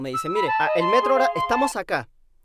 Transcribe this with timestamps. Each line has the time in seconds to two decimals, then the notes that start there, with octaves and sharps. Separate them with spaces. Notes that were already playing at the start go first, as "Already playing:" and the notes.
0.14 E6
0.35 B5
0.47 A5
0.66 D#5
0.80 C6
1.03 G#4
1.16 F5
1.34 C6
1.51 A5